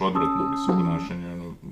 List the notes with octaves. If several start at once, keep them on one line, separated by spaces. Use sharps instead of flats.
C#4 A5 D#6 E6